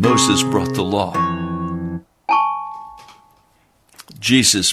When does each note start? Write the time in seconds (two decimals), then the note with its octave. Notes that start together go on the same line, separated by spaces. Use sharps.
0.04 C3 C4 G#4 A#4 C#5
1.14 F2 E3 C#5
2.29 G#5 A5 C#6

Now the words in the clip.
Moses brought the law. Jesus